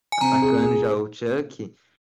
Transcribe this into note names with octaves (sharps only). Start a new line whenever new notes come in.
G#5
C3 A#5
G#4
G#4